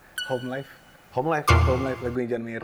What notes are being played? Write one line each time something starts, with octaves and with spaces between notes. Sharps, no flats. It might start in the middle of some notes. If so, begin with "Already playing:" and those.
F#6
E2 A#2 F4 F#4 C6 D6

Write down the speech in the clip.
Home Life. Home Life. Home Life lagunya John Mayer.